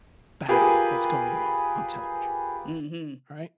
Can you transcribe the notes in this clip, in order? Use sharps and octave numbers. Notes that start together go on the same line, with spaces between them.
F4 G4 G#4 A#4 B4